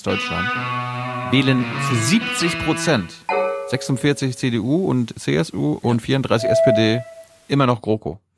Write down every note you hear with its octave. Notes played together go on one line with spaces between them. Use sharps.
B3
B2
A#2
C#3
E3
B3
E3
G#4 A#4 C#5 F#5 A5
E5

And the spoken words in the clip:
Deutschland, wählen zu 70 Prozent 46 CDU und CSU und 34 SPD immer noch GroKo.